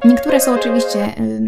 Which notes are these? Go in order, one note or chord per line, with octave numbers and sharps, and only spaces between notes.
C#5 F5
C5 D#5
G#4 C5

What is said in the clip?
Niektóre są oczywiście